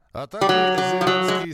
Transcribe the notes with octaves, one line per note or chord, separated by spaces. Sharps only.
G3
F#3
F#3
F3
F#3
G#3